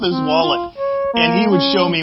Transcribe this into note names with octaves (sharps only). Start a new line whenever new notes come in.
C4
F4
C#5
A#3
C#4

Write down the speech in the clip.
his wallet and he would show me